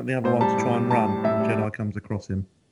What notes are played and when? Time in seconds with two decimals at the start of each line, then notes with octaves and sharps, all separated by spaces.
0.24 A2 C5
0.41 G3 A5
0.58 A2
0.75 G3
0.91 A2 A5
1.07 G3
1.24 A2 E5
1.40 G3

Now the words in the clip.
of the other one to try and run, and Jedi comes across him?